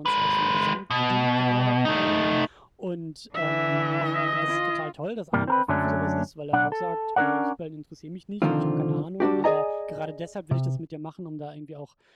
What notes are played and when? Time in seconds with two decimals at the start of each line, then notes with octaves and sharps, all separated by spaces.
0.06 G#3 B4
0.90 B2
1.85 A3 D#4
3.34 D3 E3 E5
4.14 D#5
4.47 F4
5.33 G2 C3 G3 A#3
5.47 C4 A#4 B4
5.68 F#2 D3 F#3 A3 C#4 D4
6.53 B1 D4 F#5
6.72 A4
7.16 C#4 D4 G#4 A#4 D5 F#5
8.42 C2 D3 D#3 F3 C4 F4
9.20 G3 D4 F#4 G4
9.44 G#4 B4 D5 D#5 G#5 A#5
10.51 C3